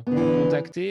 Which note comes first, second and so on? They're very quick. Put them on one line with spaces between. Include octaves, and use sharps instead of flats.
B3 D3 E3